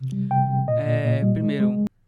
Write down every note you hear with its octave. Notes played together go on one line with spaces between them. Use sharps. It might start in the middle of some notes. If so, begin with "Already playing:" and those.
Already playing: C3
G3
C3 G5
C3
A#2 D#5
A#2
A#2
G3
G#3
G#3